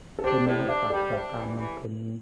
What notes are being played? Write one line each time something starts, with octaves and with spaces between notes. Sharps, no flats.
A4
D4 G4 C5
A2 A4 D5
D4 C5 E5
G3 A4 D5
G5
D4 C5 E5
E3
E3